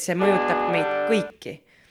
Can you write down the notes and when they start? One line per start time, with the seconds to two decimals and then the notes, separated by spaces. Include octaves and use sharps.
0.20 B2 G#3 D4 G#4
0.69 D3 G3 D4